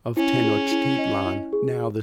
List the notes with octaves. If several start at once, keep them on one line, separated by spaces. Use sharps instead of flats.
C#4 E4
G#4
E4
D#5
E4
G#4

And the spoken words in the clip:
of Tenochtitlan, now the